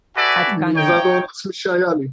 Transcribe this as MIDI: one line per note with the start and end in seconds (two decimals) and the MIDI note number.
0.17 0.55 66
0.17 0.55 69
0.17 0.55 71
0.17 0.55 74
0.17 0.55 76
0.17 0.55 80
0.76 1.23 63
0.76 1.23 73
0.76 1.23 79